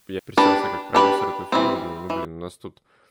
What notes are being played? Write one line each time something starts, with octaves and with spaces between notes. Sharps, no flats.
D4 G4 B4
D4 G4 B4
E3 G3 C4
E3